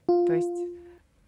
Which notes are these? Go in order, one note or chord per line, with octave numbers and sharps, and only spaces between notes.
F4